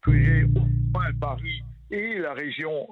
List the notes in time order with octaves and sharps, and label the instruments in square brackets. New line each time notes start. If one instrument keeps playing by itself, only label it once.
[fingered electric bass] A#1 D3